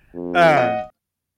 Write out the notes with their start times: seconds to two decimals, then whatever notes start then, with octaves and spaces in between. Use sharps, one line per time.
0.15 F2
0.57 D#5 F#5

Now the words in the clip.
Uh,